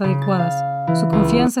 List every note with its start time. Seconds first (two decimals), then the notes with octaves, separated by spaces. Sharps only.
0.04 C#3
0.22 A6
0.39 F5
0.87 E3
1.13 C#2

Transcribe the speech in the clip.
adecuadas. Su confianza